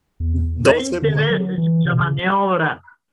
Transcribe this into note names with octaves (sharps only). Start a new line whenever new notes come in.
E2
D3
F#3
E3
C#3
B2
C#3